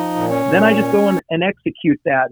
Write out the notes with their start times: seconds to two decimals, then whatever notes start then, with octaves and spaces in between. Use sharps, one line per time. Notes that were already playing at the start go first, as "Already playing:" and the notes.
Already playing: F3 D#4 D#5
0.15 A#2
0.30 C#4 C#5
0.45 A#2